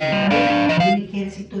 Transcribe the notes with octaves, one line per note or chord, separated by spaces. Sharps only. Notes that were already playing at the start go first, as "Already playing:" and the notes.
Already playing: D#5 G5
G3
D4 D5 F5
D4
F3 D#5
F5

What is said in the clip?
federales y un ejército